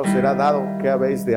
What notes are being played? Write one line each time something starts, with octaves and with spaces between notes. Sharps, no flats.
D#3 G3 E4 F4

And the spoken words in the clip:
os será dado qué habéis de